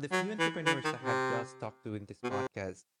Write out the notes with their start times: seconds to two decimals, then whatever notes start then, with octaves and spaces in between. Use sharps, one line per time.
0.12 F#3
0.39 E3
0.66 E3
0.84 D#3
1.02 C3
2.24 B2
2.30 C3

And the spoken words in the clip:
the few entrepreneurs I have just talked to in this podcast,